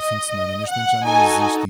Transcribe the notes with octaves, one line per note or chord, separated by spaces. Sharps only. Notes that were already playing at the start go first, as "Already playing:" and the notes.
Already playing: D#5
F#5
D#4 F#4 A4 G#5